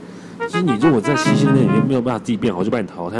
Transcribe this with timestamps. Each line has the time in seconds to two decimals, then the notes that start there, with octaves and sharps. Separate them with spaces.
0.40 A#4
0.54 G#4
0.68 G4
0.82 F#4
1.04 E4
1.14 D#4
1.24 C3 D#3 G#3 C#4 E4
1.46 D#4
1.68 F4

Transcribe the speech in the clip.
就是你如果在期限内你就没有办法自己变好，就把你淘汰。